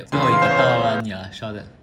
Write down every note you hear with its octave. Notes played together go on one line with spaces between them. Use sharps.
E2 C#3 E3 C6
C6
F5
C5
C#5
C5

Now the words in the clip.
对，最后一个到了你了，稍等。